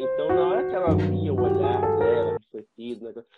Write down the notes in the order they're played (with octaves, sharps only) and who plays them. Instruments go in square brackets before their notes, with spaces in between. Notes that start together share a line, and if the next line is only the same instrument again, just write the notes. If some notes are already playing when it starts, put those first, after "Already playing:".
Already playing: [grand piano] C5
F#4
G2 D#3 F#3
F#4
G4
G#4
A4
A#4